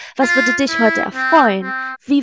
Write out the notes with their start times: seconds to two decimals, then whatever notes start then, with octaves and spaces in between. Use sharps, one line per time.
0.22 F4
0.68 E4
1.15 C4
1.61 C4